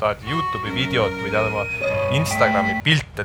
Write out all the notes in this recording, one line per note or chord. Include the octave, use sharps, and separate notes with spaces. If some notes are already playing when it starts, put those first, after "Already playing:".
F#4
F#2 A#4
D#7
G2 B2 C#5 D#5
A3 G5 B6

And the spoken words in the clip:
tahad Youtube'i videot või tahad oma Instagrami pilte